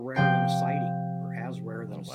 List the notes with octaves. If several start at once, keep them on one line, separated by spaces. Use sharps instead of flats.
C3 F3 G5 C7